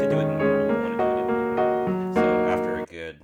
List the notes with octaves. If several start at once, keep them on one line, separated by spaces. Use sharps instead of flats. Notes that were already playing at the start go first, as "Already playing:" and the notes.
Already playing: D#3 G#3 C#4 G#4 C#5
D#3
G#3 C#4 G#4 C#5
A#3
F#4 D#5
A#3
F#4 D#5
F#3
A#3 D#4 F#4